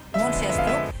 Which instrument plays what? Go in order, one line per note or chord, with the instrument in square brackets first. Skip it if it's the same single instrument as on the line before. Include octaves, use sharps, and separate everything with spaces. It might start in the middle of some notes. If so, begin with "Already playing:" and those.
[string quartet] F2 D3 F3 G#3 B3 [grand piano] E5
[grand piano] E5
F5
E5